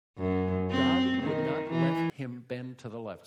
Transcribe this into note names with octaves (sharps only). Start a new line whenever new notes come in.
F#2
C4
D#3
E3